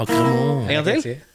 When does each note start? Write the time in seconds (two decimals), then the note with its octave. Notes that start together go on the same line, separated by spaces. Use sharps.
0.08 A#3 E4
0.24 A#3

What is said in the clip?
Accrement. En gang til?